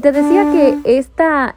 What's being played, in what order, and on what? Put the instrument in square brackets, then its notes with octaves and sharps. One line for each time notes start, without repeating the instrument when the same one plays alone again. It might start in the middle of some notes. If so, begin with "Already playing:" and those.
[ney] D4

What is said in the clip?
te decía que esta